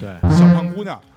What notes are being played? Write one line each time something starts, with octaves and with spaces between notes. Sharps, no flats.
F2
D#3
F3